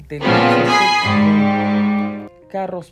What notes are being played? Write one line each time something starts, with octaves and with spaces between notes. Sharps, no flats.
A#2 C#3 F3 B3 C4
G#5 B5 D#6 C7
G#2 G3